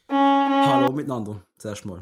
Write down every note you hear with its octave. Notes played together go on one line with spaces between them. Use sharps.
C#4
C#4